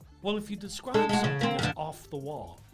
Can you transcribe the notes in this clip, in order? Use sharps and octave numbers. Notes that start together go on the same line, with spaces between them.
G#3 A4
G#3 F#4
C#3
A#3 C4
F2 D3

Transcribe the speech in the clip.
Well, if you describe something as off the wall,